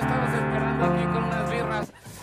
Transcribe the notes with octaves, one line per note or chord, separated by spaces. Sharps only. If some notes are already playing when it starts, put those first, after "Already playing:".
Already playing: D2 C3
D2
D2
F3